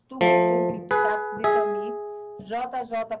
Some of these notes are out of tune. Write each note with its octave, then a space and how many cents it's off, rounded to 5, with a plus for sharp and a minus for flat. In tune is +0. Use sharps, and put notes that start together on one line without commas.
F3 +15 A3 +0
G#4 +25 B4 +0
G#4 +0 E5 -20